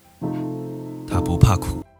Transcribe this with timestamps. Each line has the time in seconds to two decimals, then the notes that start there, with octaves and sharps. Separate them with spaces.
0.21 C3 F3 A3 D#4 A4
1.11 C3 F3 A3 D#4 A4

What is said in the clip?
他不怕苦，